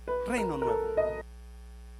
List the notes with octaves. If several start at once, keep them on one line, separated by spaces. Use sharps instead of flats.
B4
A#4
A#4
A4
D#5